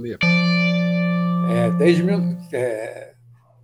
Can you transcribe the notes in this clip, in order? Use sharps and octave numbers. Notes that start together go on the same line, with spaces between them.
F3 D5